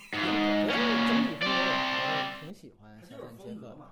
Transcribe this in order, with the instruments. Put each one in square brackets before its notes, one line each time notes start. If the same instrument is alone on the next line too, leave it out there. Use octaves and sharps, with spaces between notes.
[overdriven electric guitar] G#2
A#2 C#4
C4 D5